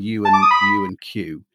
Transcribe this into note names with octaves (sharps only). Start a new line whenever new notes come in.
A5
D6
D#6
B5